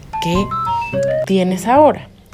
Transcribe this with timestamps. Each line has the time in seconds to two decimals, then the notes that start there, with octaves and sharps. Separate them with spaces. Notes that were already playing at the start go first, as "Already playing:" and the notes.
0.13 A5
0.35 C6
0.51 E6
0.66 A#5
0.81 E7
0.94 C#5
1.08 D#5